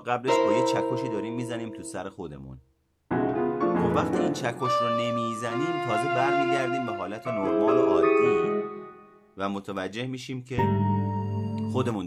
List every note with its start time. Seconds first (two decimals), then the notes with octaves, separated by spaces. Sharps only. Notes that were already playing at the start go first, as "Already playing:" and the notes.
0.27 E4 A#4 C5 E5
3.11 B1 C#3 G#3 F4 F#4 E5
3.34 B3 F4 G#4
3.60 F3 A3 D4 F5 C#6
3.75 F2 G#3 A3
3.91 A1 D#3 B4
4.13 F#3 A3 C4 D4 D#4 F4
4.60 D5 D6
5.49 F4 F5
7.25 E5 C6 D6 C#7
7.43 E4 G#4 C5
7.67 G4 G#4 C5 D6 E6
8.02 C#6 D#6 A6 B6 C#7 D#7
8.23 F#4 D#5
8.43 G#3
10.58 G#2 D3 G3 A3 A#5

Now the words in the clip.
قبلش با یه چکشی داریم می‌زنیم تو سر خودمون. خب وقتی این چکش رو نمی‌زنیم تازه برمیگردیم به حالت نرمال و عادی و متوجه میشیم که خودمون